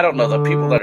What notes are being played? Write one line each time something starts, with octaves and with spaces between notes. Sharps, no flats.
D3